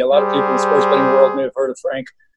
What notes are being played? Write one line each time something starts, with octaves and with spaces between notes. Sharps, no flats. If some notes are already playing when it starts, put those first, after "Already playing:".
G3 G#4 C5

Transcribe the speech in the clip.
A lot of people in the sports betting world may have heard of Frank.